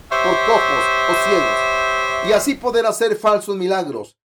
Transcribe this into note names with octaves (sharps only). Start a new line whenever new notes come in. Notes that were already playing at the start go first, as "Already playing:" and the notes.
G4 C5 C#5 E5